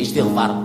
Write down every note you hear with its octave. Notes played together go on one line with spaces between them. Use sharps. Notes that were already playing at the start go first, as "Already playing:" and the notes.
Already playing: A#2 G#3 D#4
A#2 G#3 D#4